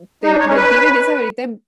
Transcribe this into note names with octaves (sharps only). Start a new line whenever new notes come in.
D#4
D4
C#5
C#4
B4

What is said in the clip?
te mantienen esa verita